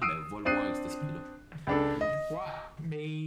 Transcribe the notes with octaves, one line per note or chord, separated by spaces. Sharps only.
D#6 E6 C7 D7 D#7
C4 D4 D#6 F#6 C7 D#7
C#2 D4 A4
D#5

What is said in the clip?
Ben, va le voir avec cet esprit-là. Ouais, mais.